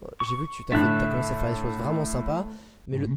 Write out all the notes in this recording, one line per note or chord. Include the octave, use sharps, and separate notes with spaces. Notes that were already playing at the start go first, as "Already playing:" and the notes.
C#6
A2 D3 A3 E5 F#6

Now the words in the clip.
j'ai vu que tu t'as fait, as commencé à faire des choses vraiment sympas, mais le, mhm.